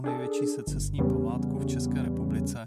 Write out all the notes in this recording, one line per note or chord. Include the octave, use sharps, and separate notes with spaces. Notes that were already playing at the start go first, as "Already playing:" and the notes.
D4 G#4 A4
G1
E2 C#3 G3 B3 C#4